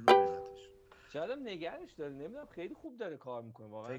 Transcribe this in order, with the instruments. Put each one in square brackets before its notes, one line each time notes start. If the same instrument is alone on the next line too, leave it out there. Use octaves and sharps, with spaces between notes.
[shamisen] G4 B4 G5